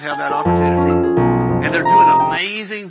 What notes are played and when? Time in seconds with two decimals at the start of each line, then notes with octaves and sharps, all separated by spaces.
0.11 G#5
0.30 A4
0.45 F2
0.77 C#4
0.90 E6
1.03 G#4
1.17 B1
1.48 F2
1.65 F1
1.85 A#5
2.08 D#5
2.20 G5